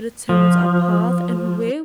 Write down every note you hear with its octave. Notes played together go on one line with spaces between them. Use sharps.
F3